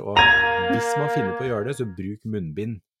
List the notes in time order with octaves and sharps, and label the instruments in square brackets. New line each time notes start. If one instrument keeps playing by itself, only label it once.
[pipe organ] A#3 [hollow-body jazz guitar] A#5 [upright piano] G#6 D#7 F7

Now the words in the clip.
Og hvis man finner på å gjøre det, så bruk munnbind.